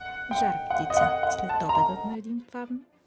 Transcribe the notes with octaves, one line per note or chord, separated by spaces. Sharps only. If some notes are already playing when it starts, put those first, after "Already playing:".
Already playing: F#5
G5
F#5
D#5
F#5
F#5
A5
A#5